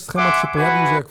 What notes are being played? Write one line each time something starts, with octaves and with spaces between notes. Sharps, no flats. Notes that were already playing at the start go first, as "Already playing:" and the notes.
E5 F#5 G#5 C6 D6
E4 F#4 B4 F#5 G#5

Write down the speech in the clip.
schemat się pojawił, że jak